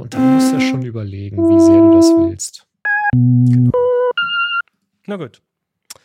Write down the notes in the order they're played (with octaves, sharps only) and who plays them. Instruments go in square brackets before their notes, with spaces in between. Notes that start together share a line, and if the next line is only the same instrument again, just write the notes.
[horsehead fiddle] C4
[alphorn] E4
[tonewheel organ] G#5
B2
B4
F6